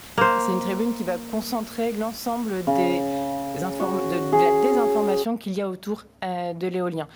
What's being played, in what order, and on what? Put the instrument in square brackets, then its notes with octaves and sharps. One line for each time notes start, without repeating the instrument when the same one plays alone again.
[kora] A#3 C5
[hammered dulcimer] C#3
F#4
G#4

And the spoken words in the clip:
C'est une tribune qui va concentrer l'ensemble des de, la désinformation qu'il y a autour de l'éolien.